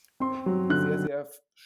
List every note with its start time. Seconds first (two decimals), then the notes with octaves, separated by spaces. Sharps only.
0.20 C4 C6
0.46 F#3
0.70 D3 F#6